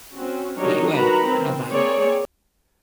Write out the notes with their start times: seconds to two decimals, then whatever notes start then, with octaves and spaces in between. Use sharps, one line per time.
0.14 C4 C#4 F#4
0.58 F#3 G3 D4 D#4 A#4 C#5
0.94 D#3 F#4 A#4 B4 A#5 B5
1.28 C4
1.71 A#3 C4 G#4 C#5 D5